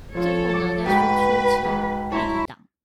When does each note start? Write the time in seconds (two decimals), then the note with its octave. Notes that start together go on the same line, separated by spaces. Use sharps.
0.15 F3 F4 A4 C#5
0.49 A5 D6
0.86 G#2 F#4 B4 G5
1.65 G#2
2.12 E4 C#5 A5 A#5 C6